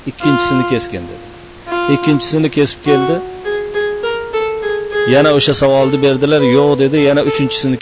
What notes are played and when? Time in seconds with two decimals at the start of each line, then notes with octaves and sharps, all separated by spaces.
0.21 F4
1.68 F4
2.86 F#4
3.44 G#4
3.74 G#4
4.03 A#4
4.33 A4
4.62 G#4
4.91 G#4
5.79 A4
6.38 B4
6.97 A4
7.26 A4